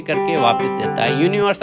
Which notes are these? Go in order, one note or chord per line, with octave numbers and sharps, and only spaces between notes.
G3
C4
G3
D3
D3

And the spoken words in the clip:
करके वापस देता है। यूनिवर्स